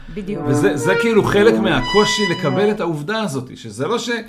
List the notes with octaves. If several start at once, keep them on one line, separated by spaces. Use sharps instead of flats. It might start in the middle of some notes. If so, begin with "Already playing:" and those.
D3
A#4
A2
B5
F#3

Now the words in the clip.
בדיוק. וזה זה כאילו חלק מהקושי לקבל את העובדה הזאת, שזה לא ש...